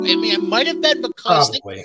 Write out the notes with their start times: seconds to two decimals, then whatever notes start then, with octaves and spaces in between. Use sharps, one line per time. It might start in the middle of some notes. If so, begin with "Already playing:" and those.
Already playing: G3 A#3 D4 F#4
0.09 E4
0.29 F4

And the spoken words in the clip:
I mean, it might have been because